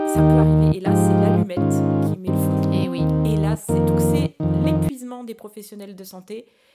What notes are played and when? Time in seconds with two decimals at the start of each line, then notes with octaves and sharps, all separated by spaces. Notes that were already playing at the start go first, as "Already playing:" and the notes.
Already playing: D#4 G4
0.15 D#2 D#3
0.86 G#2 F3 D#4 G4
1.56 G#2 D#3 C#4 F4
2.27 G2 D#3 C4
2.98 D#2 D#3
3.69 F2 D#3 A#3
4.40 F2 D#3
4.64 D#4